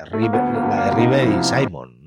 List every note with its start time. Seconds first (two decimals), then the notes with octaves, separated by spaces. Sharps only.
0.13 A3
0.22 A#3
0.33 D2 B3
0.54 A#3
0.63 D2
0.77 A#3
0.92 C3
0.99 D#4
1.22 F3 E4